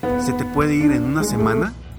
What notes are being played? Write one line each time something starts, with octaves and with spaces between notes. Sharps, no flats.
B3
D4
G#3
A3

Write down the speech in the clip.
se te puede ir en una semana,